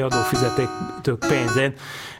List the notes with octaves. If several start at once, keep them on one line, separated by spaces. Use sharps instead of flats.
D#4 F#4
D#4 F#4
C#4 E4
F#4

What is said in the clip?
adófizetők pénzén